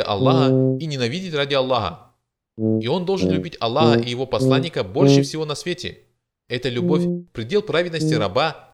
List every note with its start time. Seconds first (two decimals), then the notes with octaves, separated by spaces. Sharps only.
0.20 C3
2.59 A2
3.20 F#2
3.80 A#2
4.40 C3
5.00 C#3
6.79 F3
8.00 D#3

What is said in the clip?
Аллаха и ненавидеть ради Аллаха. И он должен любить Аллаха и его посланника больше всего на свете. Это любовь– предел праведности раба,